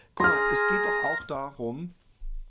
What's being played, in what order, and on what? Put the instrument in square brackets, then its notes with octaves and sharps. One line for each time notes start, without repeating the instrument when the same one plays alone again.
[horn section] G#4 [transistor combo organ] A#5 [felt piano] C6 F6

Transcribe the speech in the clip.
Guck mal, es geht doch auch darum,